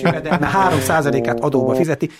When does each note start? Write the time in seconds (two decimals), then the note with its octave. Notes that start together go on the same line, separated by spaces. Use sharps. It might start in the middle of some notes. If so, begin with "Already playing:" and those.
Already playing: C3
0.55 C3
1.04 A#2
1.53 C3